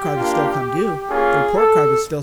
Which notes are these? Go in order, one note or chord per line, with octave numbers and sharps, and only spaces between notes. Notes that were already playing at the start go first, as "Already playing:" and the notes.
Already playing: G4
A#3 D4 F4
A#3 C#4 F4 G#4
A4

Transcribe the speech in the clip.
card would still come due. The report card would still